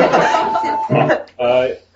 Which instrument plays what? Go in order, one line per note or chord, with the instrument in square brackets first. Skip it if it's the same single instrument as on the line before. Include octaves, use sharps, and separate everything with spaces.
[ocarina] A5
[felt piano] B1 D3 [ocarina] D#5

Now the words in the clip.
好，呃，